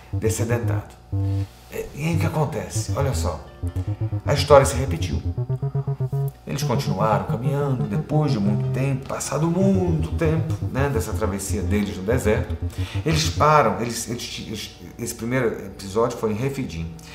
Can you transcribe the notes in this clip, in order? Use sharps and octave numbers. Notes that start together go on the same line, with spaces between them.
G2
G2
G#2
A2
G#2
G2
G2
A2
G2
F#2
E2
F2
F#2
G#2
A2
G#2
G2
F#2
F2
E2
E2
F2
F#2
E2
F2
B2
C3
C#3
C#3
C#3
C3
C#3
D3
C#3
D3
D#3
C#3
D#3
D#3
D3
D3
D#3
D3
C#3
C3
C3
G2
F2
E2
E2
F2
A2
G#2
G2
F2
F2
F2
F2
F2
F2
F2
E2
F2
E2
F2
F#2
G2
E2
F2
F#2